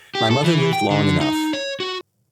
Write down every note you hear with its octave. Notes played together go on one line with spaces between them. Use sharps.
G4
A4
E3
G5
D3
D#4
C#5
F#4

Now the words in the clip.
My mother lived long enough